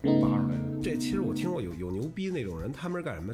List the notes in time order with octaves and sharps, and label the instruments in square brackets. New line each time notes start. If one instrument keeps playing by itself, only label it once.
[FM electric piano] C#3 A3 B3 D#4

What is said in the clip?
挖出来的。这其实我听过有有牛逼那种人，他们是干什么？